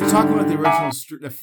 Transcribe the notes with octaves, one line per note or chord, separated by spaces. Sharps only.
G#2 D3 G3
E5 F#5 G#5 A#5 D6